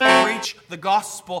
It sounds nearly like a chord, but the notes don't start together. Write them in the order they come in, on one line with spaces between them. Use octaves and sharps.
C4 A3 F#3